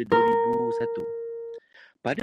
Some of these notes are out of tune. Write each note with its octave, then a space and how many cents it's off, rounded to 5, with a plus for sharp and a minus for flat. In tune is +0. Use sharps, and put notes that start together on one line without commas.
A#4 -10